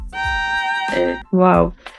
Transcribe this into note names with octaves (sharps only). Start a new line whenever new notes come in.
G5 A#5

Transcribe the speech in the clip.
É, uau.